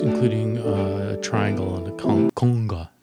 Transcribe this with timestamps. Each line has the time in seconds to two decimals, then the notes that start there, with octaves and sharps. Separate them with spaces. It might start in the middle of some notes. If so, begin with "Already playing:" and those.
Already playing: A3 D4 F#4 A4
0.63 G3 D4 A4
1.34 E3 B3 E4 A4
2.04 C3 E3 A3 E4 G4